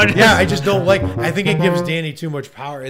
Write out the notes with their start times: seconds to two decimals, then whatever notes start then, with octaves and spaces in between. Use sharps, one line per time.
0.01 G#2
0.16 C3
0.30 F2
0.39 F#2
0.49 C#3
0.73 C3
0.88 A#2
1.01 F#2
1.16 A#2
1.45 D#3
1.59 F3